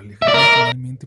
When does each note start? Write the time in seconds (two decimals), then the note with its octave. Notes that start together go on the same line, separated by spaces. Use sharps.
0.22 E5
0.28 D5
0.34 A#4